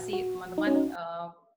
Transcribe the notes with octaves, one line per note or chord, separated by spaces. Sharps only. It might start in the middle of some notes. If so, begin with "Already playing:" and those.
Already playing: A#2 F#4
F#4
D#4
C#4
D#4